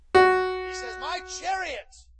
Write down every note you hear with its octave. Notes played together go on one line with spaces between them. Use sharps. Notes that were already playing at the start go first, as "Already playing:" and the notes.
F#4